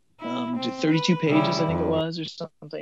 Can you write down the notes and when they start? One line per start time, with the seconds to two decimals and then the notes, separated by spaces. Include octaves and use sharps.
0.20 E4
0.56 C4
0.90 B4
1.27 C#3 G3 E4
1.67 F2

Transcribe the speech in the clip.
Um, do 32 pages, I think it was, or something.